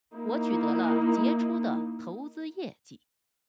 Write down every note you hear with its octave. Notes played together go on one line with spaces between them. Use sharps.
A#3 D#4 E4